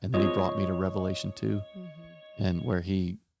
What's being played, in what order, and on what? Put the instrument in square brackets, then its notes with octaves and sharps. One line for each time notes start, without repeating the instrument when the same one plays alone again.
[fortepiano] F3 G#3 C4 [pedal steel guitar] C#5 [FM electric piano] D#5